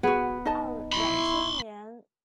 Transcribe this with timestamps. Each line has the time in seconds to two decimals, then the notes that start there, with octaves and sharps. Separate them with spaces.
0.03 B3 F#4 G#4
0.45 D#4 D#5 A5
0.93 E4 B5 C6